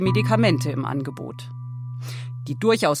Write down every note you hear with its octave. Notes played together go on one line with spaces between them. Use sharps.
B2 B5 D6